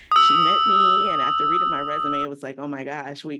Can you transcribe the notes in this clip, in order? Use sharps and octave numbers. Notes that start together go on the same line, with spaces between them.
D#6 E6